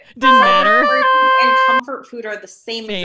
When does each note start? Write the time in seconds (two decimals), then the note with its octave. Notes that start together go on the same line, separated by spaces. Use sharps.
0.23 C5
0.43 D5
0.63 D#5
0.82 D5
1.03 C5